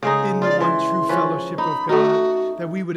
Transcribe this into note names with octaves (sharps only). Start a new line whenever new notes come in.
C#3 G#3 D#4 G#4
F4 D5 F5
E3 C6
F3 C#4 B4
D#4 B5
A3 D#4 F#4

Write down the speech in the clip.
in the one true fellowship of God, that we would